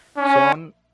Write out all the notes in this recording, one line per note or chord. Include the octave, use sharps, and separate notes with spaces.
C#4